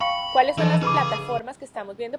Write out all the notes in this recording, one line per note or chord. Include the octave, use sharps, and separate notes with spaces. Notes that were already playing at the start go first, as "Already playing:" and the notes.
F5 G5 B5 C#6
E3 F3 D4 A4 D#5
C#3 G#4 B4 B5 D6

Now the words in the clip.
¿Cuáles son las plataformas que estamos viendo?